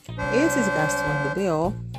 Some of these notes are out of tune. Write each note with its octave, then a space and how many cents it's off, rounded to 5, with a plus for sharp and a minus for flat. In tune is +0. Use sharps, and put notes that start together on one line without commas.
F#3 +0 D4 -40 C5 -20